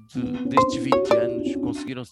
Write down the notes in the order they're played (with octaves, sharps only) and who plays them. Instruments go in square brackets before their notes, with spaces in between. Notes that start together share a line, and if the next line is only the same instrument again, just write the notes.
[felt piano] C4
B3
C4
C#4
[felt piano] D4 [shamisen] C5
[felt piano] E4
[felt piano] F#4 [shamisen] C#5
[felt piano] G4
[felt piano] F#4 [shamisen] D5
[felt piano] F4
E4
D4
C#4
C4
D4